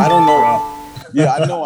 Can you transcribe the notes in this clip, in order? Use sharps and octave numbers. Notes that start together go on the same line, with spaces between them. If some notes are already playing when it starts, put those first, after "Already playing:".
Already playing: D4 F4 A4
A5
B5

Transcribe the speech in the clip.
I don't know. yeah, I know.